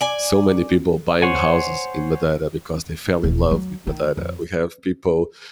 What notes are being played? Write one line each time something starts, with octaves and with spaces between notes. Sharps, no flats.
D5 G#5
C5 C#5 F#5 G#5
D#1
F#3
D#3
F2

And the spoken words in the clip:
so many people buying houses in Madeira because they fell in love with Madeira. We have people,